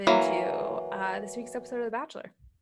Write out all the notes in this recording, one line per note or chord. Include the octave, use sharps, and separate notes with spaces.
E3 F#3 A#3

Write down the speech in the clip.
into uh this week's episode of the bachelor.